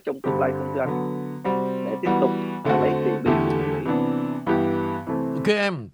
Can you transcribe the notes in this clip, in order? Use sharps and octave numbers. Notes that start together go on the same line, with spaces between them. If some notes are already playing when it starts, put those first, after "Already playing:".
G2 D3 G3 C4 G4
D3 F#3 B3
C3 G3 C4 F#4
E3 G3 B3 F#4
D3 A3 C4 F#4
E2 D3 A3 E4 G4
C3 E3 B3 D4
G2 E3 B3 E4 G4
C3 E3 A3 C4 E4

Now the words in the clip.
trong tương lai không thưa anh để tiếp tục uh, lấy tiền đi của người Mỹ. Ok em